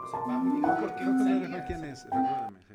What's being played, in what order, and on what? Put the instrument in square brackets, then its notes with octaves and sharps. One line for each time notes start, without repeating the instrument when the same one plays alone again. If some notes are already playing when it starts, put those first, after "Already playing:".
Already playing: [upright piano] C6 D6
A5
[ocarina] B3
C4
D4
[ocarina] E4 [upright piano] F#5
[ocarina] C4
[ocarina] C4 [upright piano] G5